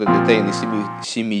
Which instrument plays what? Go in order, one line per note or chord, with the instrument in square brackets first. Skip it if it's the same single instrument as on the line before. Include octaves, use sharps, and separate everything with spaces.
[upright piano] A#2 F3 C4 F4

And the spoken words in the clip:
этой тайной семи, семи